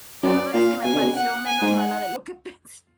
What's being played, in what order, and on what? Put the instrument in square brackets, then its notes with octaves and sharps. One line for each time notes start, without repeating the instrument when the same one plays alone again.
[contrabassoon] F#2 [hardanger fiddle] D5
[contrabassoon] A#2 [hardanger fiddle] F5
[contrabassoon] B2 [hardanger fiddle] G#5
[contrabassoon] D3
B2
[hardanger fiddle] F#5
G#5
[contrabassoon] G#2
[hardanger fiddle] F#5